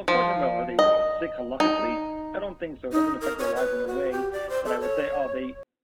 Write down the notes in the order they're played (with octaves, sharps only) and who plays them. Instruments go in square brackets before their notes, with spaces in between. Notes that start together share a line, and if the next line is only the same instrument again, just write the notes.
[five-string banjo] F3
D#5
D#4
[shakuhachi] D#4
A#4
C#5
B4
F#4
G4
D5
C5
A4
C#5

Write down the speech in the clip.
Of course unwell. Are they sick halachically? I don't think so. It doesn't affect their lives in a way that I would say, oh, they,